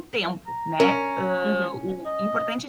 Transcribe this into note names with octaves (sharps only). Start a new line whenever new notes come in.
A#5
C#4 A#4
D#5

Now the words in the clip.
tempo, né? Uh, uhum. O importante